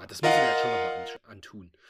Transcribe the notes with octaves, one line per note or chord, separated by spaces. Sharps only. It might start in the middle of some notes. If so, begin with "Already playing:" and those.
F4 A#4 D#5 F5 F#5